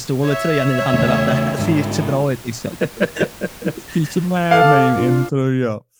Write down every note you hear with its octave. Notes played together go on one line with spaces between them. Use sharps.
C#5 E5
E2 C#3 A3
G#2 D3 G3
A4 F5 D6
D4 F4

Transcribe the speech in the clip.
står med tröjan i handen att det här ser ju inte bra ut. Liksom. Fick med mig en tröja.